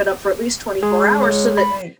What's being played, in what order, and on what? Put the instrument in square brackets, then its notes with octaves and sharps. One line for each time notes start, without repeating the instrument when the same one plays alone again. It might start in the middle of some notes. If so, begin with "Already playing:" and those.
[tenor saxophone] G#3 [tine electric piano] G#4
[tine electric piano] C#5
B5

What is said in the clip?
it up for at least 24 hours so that Right.